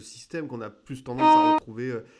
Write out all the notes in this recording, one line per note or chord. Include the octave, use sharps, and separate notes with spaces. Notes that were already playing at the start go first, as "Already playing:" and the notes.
D#4